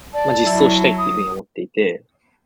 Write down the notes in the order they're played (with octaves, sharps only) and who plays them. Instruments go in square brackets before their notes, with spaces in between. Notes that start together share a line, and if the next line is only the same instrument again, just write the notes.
[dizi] D5 [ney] A5
[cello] F#3 [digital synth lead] E4
[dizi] D#6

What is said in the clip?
まあ、実装したいっていうふうに思っていて。